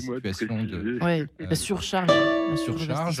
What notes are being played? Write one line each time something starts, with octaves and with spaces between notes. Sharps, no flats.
E4 C#5 D5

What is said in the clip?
situations de. Ouais, Euh, la surcharge. La surcharge